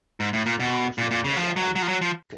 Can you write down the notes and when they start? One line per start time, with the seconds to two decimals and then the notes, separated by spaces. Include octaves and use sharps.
0.20 G#2
0.33 A2
0.46 A#2
0.60 B2
0.98 A#2
1.11 A#2
1.24 C#3
1.37 F3
1.56 F#3
1.75 F#3
1.82 F3
1.88 F#3
2.01 F3